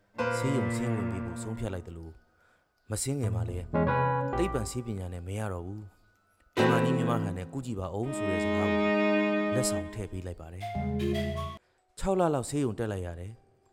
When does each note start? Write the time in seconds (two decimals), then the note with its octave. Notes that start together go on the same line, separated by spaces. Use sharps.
0.18 A#2 A#3 B4 C5
3.24 A2
3.48 D#1
3.73 E2 G#3 C#4
3.87 C3 C#4 B4 C#5
4.33 A#1 G4
6.57 E3 A3 C4 C#4 F#4 B4
8.08 G#3 D#4
10.61 F5
10.75 E2 C#3 G3 G#3
11.00 F4
11.14 E5
11.36 C#6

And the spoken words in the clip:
ဆေးရုံဆင်းဝင်ပေးဖို့ဆုံးဖြတ်လိုက်တယ်လို့မစင်းငယ်မှလည်းသိပ္ပံဆေးပညာနဲ့မရတော့ဘူးမြန်မာနီးမြန်မာဟန်နဲ့ကုကြည့်ပါအောင်ဆိုတဲ့စကားကိုလက်ဆောင်ထည့်ပေးလိုက်ပါတယ် 6လလောက်ဆေးရုံတက်လိုက်ရတယ်